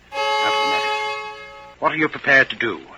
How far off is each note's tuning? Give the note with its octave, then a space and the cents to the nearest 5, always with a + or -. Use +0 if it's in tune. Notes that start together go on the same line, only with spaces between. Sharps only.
G#4 +45 C#5 +0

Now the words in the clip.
Now to the matter. What are you prepared to do?